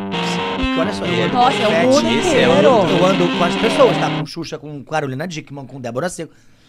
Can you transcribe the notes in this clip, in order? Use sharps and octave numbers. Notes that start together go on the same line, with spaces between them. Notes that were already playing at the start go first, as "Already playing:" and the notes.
Already playing: G2
F3 A#4
G2
C4
G2
F3
G2
A#4
G3 G#4
A#2
A#3
A#2 G4
G3
A#2
D#3 C#4
D#4
C#4
C4
G3
G2 C#4
D#3